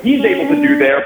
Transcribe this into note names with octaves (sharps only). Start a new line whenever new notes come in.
C#4
C#4
D4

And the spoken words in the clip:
he's able to do there.